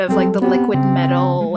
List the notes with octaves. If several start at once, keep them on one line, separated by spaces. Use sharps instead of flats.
F#3 G3 C4 A4
B3 C4 G4
C#3 C4